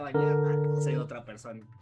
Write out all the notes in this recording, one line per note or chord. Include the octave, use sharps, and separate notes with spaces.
D3 A#4